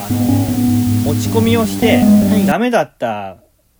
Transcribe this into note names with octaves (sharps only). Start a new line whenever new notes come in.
G#2 B3
G#2 C#4
G#2 B3
G#2
G#2
G#2
G2
G2
G2
G2 B3
G2 G#3
G2 G3